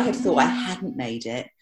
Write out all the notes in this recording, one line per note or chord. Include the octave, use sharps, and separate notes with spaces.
B3
C4
B3
C#4
B3